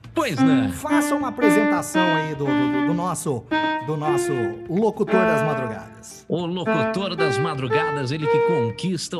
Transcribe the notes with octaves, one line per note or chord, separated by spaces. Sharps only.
C4
D4
D4
D#4
D4
D#4
F4
A3
A3
G4
A4
A#4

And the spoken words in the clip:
Pois não. faça uma apresentação aí do, do, do- do nosso do nosso locutor das madrugadas. O locutor das madrugadas, ele que conquista